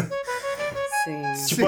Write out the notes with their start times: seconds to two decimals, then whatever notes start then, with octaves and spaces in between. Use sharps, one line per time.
0.10 C#5
0.27 B4
0.42 C#5
0.58 D5
0.74 C#5
0.91 G#5
1.23 G#5